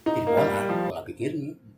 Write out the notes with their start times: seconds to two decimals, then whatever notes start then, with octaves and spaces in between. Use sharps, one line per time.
0.06 D#4
0.27 A#3
0.37 G3
0.69 F3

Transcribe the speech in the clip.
Jadi pola pola pikirnya.